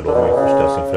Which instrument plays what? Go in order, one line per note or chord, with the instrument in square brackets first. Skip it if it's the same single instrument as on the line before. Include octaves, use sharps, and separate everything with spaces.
[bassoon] D3
B2
A#2
B2
C#3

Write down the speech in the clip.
då människor ställs inför